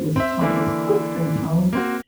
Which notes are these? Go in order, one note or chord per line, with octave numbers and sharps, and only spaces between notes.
C4 C5 E5
D3 E3 A#3 D4 E4
A#3 C4 F#4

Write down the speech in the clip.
with tongue with foot than tongue